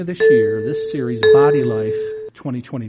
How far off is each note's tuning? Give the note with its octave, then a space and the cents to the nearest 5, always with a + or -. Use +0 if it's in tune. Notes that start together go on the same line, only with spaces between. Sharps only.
A4 +10
A4 -25